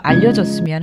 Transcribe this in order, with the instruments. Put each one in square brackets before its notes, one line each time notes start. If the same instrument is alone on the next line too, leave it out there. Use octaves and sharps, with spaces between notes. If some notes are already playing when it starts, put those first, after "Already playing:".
[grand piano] C#3 F3 G#3 D#4 G#6